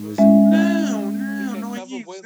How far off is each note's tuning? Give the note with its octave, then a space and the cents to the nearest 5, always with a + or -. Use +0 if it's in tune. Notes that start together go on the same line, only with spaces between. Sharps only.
G#3 -5 C#4 +0 E5 +0